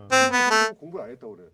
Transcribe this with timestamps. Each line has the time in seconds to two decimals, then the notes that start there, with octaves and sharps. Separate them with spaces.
0.12 C4
0.32 B3
0.51 A3